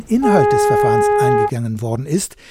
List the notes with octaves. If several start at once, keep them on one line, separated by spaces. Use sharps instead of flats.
G#4